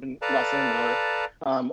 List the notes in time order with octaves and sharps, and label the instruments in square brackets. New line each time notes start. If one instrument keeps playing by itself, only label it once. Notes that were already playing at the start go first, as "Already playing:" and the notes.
[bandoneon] A4 B4 D5 F5 A5 A#5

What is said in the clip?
been lessened or um,